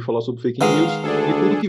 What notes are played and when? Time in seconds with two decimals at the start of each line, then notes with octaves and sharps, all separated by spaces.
0.61 A#1 D#3 G#3 B4 F5 F#5
1.03 D2 D4 G#4 A4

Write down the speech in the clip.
falar sobre fake news e tudo que